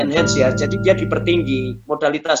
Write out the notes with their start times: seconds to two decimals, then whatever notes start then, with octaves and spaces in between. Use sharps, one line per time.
0.17 G1 A2 G3 F6